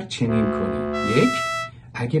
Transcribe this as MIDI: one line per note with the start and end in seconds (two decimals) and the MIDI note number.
0.25 1.37 38
0.95 1.66 76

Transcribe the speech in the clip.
چنین کنید یک اگه